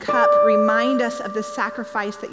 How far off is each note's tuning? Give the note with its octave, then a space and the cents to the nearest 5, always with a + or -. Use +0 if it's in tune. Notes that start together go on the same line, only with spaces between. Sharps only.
D5 +5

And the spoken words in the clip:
cup remind us of the sacrifice that